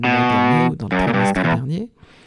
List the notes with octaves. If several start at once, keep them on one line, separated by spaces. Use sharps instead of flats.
B2
F#2
A#2
G2
F#2
E2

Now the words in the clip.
mois dernier ou dans le trimestre dernier.